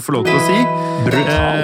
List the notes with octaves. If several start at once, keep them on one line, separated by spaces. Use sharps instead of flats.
F#3
E3 E4 B4 D#5
C#5 E5 A#5